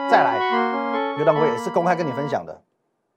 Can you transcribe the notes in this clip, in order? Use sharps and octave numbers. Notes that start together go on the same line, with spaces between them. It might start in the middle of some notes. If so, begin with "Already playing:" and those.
Already playing: C#4 B5
F#4
F#4
C#6
A#3 C6
C#4
A4 C#6
A4
A#3 B5
A#3
A#3
A#3